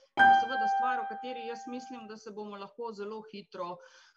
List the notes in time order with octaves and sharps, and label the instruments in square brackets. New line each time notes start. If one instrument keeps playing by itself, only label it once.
[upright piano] G5 G6